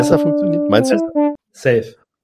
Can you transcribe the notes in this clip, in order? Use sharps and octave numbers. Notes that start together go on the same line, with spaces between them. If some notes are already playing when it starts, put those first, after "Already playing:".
Already playing: D4
C4
E4
D4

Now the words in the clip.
besser funktioniert? Meinst du? Besser. Safe.